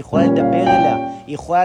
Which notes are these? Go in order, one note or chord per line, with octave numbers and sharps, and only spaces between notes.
A#2 G3 C#4
F5
G5